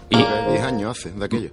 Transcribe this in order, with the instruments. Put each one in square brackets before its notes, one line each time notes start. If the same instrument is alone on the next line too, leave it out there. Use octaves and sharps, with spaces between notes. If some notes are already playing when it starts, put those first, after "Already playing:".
[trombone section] C2 A#2 G3 C#4 G#4 [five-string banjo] A#3
[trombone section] D#3 G3 C#4 G#4 C5